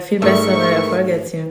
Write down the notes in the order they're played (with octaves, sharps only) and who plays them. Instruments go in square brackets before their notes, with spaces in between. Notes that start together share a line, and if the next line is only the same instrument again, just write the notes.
[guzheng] G#2 [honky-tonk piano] A3 [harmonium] A#4 E5 [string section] C#6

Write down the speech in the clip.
viel bessere Erfolge erzielen